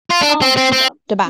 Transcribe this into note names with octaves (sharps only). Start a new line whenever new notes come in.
F4
D4
C4
C4
C4